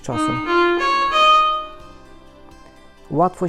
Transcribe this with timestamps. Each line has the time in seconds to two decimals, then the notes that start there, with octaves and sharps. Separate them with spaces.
0.12 D#4
0.46 F4
0.79 C#5
1.12 D#5